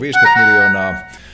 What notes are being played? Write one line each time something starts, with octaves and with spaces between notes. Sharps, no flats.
F#5
A#5
F#5